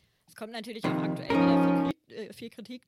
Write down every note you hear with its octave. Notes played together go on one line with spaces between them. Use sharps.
F2 C3 D#3
F3 C#4 D#4 A#4